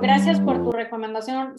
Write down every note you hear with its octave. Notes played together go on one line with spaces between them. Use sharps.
G2
F2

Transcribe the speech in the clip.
Gracias por tu recomendación.